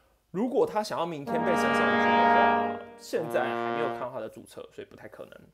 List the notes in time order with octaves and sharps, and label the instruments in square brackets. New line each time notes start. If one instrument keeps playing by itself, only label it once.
[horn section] G2 G#3 A#3
[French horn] A#2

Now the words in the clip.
如果他想要明天被升上一军的话，现在还没有看到他的注册，所以不太可能。